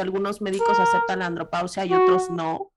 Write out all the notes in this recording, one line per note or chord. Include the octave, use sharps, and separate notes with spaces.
A#4
F#4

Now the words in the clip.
algunos médicos aceptan la andropausia y otros no.